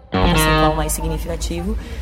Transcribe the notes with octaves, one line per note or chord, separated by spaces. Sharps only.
F#2
F3
D#3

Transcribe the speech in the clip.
um percentual mais significativo.